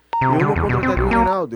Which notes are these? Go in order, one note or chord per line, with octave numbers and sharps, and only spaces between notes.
C3
D3
E2
B2
C4
B1
A#3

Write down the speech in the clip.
eu não contrataria o Reinaldo.